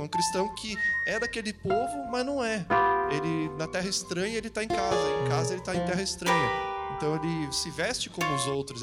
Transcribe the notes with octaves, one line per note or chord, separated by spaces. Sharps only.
A5
A#6
F5
B3 F4 G4
F4 A4
G#4 A#4 C#5 D5
E3 F3
G4 A#4 B4 B5
F4 C#5